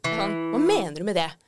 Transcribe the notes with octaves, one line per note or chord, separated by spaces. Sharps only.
E3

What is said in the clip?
Sånn, hva mener du med det?